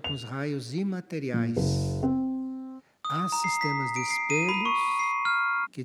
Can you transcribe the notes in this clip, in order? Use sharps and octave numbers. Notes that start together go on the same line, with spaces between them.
F7
A#2
F#1
C4
D#6
A#5
C7
B6
D7
C7
D#7
B5
C#6
C7
F6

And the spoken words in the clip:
com os raios imateriais. Há sistemas de espelhos que